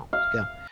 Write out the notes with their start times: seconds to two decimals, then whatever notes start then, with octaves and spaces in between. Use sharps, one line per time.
0.13 F5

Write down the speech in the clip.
en tout cas